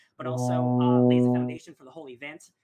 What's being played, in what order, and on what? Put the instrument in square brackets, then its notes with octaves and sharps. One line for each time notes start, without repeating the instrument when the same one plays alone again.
[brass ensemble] B2